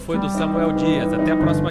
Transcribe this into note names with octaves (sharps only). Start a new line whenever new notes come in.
G3
D#4
D#4
E3
D#4
D#4
G1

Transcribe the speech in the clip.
foi do Samuel Dias. Até a próxima